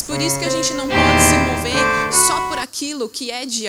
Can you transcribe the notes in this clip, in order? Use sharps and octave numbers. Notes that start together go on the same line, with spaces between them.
C#3
C4
E2 A#2 D#3 E4 G4 C5
D3 A3 C5 D6
F#4 B5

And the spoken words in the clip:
Por isso que a gente não pode se mover só por aquilo que é de